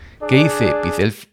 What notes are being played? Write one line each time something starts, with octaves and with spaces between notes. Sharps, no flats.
D4 G#4 D5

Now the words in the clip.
¿Qué hice? Pisé el,